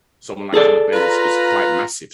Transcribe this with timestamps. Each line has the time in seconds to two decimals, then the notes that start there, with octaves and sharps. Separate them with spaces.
0.54 G#4 A4 D5
0.93 F4 B4 A#5